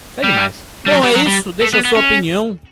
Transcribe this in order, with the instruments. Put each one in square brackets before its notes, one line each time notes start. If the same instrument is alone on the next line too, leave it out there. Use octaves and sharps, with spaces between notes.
[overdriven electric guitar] G3
G3
F#3
G3
F#3
G3
A3
B3
B3
C#4